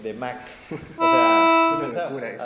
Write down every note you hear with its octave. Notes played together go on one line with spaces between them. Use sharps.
E4